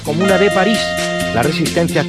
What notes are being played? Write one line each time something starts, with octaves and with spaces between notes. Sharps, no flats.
D#5 F5